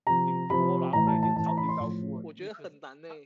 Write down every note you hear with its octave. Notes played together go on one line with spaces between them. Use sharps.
C3 F3 A#5
C3 F3 B5
A2 E3 A#5
A5
A5
A2 E3 A5
A#5
B5
C6
A2 F3